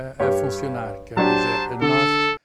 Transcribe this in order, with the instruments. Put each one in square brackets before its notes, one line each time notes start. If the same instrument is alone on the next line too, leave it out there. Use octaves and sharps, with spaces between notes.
[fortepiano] G2 G4 C#5
[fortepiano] F#3 D4 G4 [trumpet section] C5 A5
[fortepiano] D3 [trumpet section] A4